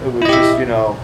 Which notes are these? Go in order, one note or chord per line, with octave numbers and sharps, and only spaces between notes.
E4 G4 D#5 E5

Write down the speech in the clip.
it was just you know.